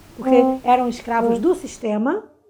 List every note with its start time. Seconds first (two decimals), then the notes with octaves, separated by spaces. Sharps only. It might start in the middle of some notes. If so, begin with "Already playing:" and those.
0.25 C4
1.20 A#3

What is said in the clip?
porque eram escravos do sistema,